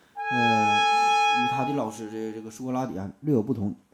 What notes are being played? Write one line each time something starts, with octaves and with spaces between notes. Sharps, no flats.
A4 G#5